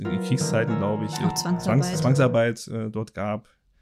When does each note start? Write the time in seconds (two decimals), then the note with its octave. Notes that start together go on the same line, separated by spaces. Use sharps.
0.05 F#3 B3 E4 F4 A#4
0.40 D3 D#3 F3 G3 A3 A#3
0.67 F4 C#5 G#5 A#5 E6
1.12 F#5 A5 A#5 C6
1.49 A#1
1.92 G#1 D#3 F3 C4 B4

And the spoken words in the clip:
In den Kriegszeiten, glaube ich. Auch äh, Zwangsarbeit. Zwangs, Zwangsarbeit äh, dort gab.